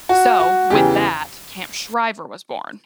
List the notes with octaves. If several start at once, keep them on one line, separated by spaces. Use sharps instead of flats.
F#4
F#4
E2 C#3 E3 G4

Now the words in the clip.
So, with that, Camp Shriver was born.